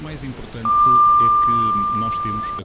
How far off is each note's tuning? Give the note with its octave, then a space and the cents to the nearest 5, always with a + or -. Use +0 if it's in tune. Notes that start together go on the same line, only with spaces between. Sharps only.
D6 +25